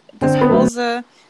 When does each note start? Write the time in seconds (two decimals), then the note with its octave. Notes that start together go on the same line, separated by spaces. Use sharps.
0.22 D3 C4
0.41 B3
0.51 F#3 A3